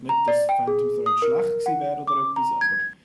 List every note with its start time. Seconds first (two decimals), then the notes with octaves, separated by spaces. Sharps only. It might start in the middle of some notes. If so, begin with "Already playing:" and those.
0.09 A#5
0.28 D5
0.49 G5
0.68 G#4
1.06 D#6
1.22 A#4
1.66 F#5
2.07 D6
2.36 A#5
2.61 G#6